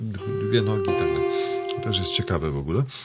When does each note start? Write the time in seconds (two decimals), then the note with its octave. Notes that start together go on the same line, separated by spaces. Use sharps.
0.17 G4
0.88 F4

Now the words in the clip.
dwie nogi i tak dalej. To też jest ciekawe w ogóle.